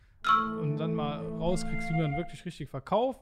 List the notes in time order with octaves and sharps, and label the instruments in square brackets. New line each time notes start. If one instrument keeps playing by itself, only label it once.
[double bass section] G#2 E3 A3 [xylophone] C#6 E6 F6
[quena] F5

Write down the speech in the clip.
und dann mal rauskriegst, wie man wirklich richtig verkauft.